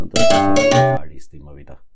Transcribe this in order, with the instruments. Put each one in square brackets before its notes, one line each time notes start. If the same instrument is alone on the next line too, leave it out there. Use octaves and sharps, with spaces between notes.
[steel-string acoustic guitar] E5
G2
C#5
C3